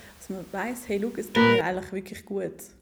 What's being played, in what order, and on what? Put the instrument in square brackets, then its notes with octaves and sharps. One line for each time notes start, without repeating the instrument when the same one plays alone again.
[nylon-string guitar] A#2 A#3 [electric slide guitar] A#4 [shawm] B4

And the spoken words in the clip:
Dass man weiß, hey, schau, es tut mir eigentlich wirklich gut.